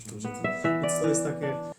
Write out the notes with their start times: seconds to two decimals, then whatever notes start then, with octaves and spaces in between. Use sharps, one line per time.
0.24 B3
0.44 E5
0.64 E3 E5
0.83 D5
1.04 E3
1.43 D4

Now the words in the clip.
Szczuczyn. Więc to jest takie,